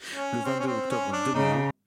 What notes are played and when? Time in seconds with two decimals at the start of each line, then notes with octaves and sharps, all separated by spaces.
0.15 C#4
0.45 C4
0.59 C#4
0.67 C4
0.91 C#4
1.13 D4
1.35 C#3 D#4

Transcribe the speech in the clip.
Le 22 octobre 2001,